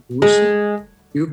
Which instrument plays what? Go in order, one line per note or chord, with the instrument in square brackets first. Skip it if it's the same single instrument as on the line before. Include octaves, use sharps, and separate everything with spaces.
[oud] G#3